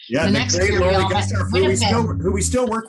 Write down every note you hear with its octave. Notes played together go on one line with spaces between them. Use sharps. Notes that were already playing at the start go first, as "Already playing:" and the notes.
C#4
G2 B3
G2
E2
E2
G2
G2
F#2
F#2
B3
G2 A#3
F#3
G2
E3
E2 C#4
E2